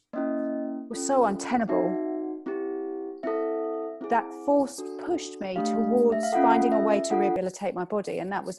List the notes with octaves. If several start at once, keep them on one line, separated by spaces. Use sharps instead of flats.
A#3 C#4 E4 D#5
C#4 F4 A4
C4 D#4 F#4 E5
C4 E4 G4
C4 E4 A4 E5
C4 E4 G#4
D4 F#4 A4
A3 D4 G4 F5
E5
F5
C#4 F4 A4 F#5
E5
D4 F4 A4 F#5